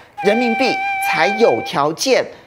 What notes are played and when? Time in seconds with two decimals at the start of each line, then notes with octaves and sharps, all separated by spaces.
0.18 G#5
0.23 G5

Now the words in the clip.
人民币才有条件